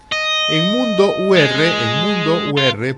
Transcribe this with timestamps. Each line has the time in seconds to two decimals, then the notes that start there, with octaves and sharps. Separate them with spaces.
0.12 D#5
1.36 G#3
2.57 F4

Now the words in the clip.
En Mundo UR, en Mundo UR,